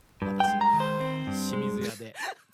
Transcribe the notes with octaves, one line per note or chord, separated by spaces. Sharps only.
G2
G5
G#3
A#5
D#3
C5
C4
G2
G#3